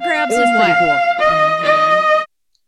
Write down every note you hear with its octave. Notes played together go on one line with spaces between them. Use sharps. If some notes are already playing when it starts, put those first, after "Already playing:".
Already playing: F5
F5
D#5
D#5